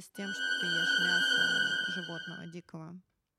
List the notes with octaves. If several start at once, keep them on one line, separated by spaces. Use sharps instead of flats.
F#6 G6